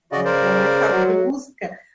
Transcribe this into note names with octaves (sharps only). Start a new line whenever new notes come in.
C#3 F#4 D5 D#5
A#4 C5 D5
F#3